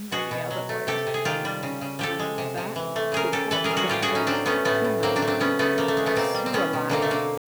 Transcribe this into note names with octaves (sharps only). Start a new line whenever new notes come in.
B2 F#4 G#4
B2
F#3
A3
C3 G4 A4
C3
G#4
D#3 F4 G4
G3
C#3
C#3
F3 G4 A4
G#3
C3
C3
E3
A3
C#3 G#4 A#4
C#3 G4 A4
E3 A4 B4
G#4 A#4
G3
F#4 G#4
A2 F4 G4
F#4 G#4
A2
C#4 D#4
F#3 C4 D4
A3 B3 C#4
A2 A3 B3
A2
F#3 A#3 C4
C4 D4
A3
C4 D4
C#3 B3 C#4
C#3 A3 B3
F3 A#3
A3
G#3
A3 B3
B2 A#3 C4
G3
C4
G3 B3 C#4
B2
D3 A#3 C4
A3
D3 A#3